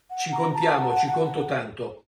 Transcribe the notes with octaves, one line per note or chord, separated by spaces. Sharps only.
F#5
A#5
A5
F#5
F#5
F#5
F#5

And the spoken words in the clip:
Ci contiamo, ci conto tanto.